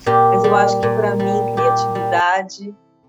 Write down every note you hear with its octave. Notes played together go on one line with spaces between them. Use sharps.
A#2 G4
G3
A#2
G3
A#2 G4
G3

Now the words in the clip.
mas eu acho que para mim criatividade